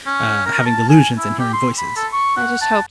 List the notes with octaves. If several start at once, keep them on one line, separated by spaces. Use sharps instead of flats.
C#4
A#4
A5
G#5
E4
G4
C6
B5
A4
C#6
F#5
A5